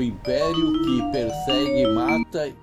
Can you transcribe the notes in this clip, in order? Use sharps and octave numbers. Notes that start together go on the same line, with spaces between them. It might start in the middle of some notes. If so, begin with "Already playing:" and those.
D5
C#6
D#4
E4
D4
F5
D5
F#5
D4
C#5
E4
A#3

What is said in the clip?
império que persegue, mata